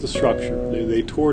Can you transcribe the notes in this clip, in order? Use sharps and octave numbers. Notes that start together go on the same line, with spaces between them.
B2 C#5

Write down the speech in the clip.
the structure. They, they tore